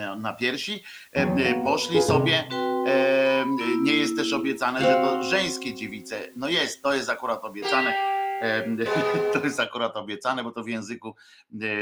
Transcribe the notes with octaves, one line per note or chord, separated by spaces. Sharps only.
E2 D#3 F#3
A#3 B3 F#4
B4
D#3 F4 G#4 B4
C3 D#3 A3
C4 F#4 B4 G5 C6
B5
A#3 E4
C4 F#4 F5 F#5
A#3 G4
B2 G#3 B3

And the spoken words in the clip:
na piersi, poszli sobie. Nie jest też obiecane, że to żeńskie dziewice. No jest, to jest akurat obiecane, To jest akurat obiecane, bo to w języku